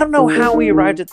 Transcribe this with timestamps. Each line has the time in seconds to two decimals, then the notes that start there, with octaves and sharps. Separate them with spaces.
0.18 D#3
0.36 A#3
0.53 D#4
0.71 D#3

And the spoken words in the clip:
don't know how we arrived at